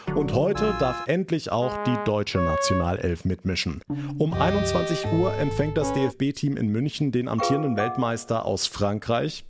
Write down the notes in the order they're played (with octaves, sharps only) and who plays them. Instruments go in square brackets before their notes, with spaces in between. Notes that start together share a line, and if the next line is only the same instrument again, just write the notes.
[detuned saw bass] F1 [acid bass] D3 [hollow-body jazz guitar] F#3
[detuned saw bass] A#1 [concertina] F4 G#5 E6
[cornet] G#3
C#5
[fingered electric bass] C#3 C#4 D4
[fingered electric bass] C2 F#2 F3 [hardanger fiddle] G4 D#5
[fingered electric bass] G#2 [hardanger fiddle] A4
[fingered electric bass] G#1
[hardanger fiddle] C#4 B4
[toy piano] F4 G#4 B4 F5 G5 C#6
D#5 F#5 D6